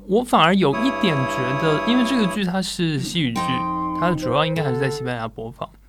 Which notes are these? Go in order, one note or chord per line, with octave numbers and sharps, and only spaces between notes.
G2 E4 C#5 D#6
F2 D#4 G5 C6
C5
D3 A4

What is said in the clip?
我反而有一点觉得，因为这个剧它是西语剧，它的主要应该还是在西班牙播放。